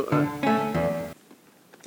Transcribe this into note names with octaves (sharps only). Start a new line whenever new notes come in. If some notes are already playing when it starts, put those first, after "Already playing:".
D3
A3 C#4
E2